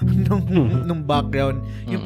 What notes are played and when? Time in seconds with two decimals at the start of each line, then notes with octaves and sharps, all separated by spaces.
0.01 E2 B2 F#3
1.13 G#1 G#2 G#3 B3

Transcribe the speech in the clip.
nung nung background. Yung Mm.